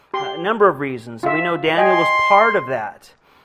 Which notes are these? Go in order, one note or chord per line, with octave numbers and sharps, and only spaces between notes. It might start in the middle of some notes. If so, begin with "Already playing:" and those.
G4 C6
F4 E5
D#5 G5 G#5 C6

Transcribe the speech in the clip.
A number of reasons. And we know Daniel was part of that.